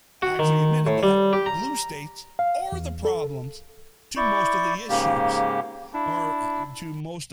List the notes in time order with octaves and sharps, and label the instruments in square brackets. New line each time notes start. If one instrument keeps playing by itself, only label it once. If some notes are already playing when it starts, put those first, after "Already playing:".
[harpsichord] F#4
D#3
A2
G3
G4
A#5
[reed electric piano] F5
E2
A4
[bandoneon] E4 D5 C#6 G6
G#2 C#3 A#3 G4
D4 E4